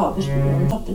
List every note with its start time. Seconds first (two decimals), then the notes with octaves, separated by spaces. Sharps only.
0.13 C#3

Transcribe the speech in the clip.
av 'På sporet av den tapte